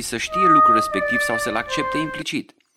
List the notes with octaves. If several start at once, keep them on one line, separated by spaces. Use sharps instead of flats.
D#5
D5
C5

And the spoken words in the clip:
să știe lucrul respectiv sau să-l accepte implicit.